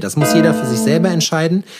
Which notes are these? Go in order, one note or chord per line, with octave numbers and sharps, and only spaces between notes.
A3 D#4 B4 F5